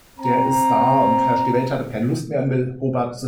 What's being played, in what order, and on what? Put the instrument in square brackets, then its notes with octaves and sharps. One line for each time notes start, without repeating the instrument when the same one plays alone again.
[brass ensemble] C4 A#5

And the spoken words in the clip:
Der ist da und herrscht die Welt, hat keine Lust mehr und will Hobart zu